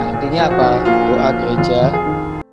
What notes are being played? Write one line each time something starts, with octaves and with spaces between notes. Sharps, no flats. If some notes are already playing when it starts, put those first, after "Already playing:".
Already playing: B1 A#2 F3 A#3 G#4
A#2
F3
F#4
B1
A#3 F4
A#2
F3
F2 F4
F2
G#4
D#3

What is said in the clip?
artinya apa? Doa gereja,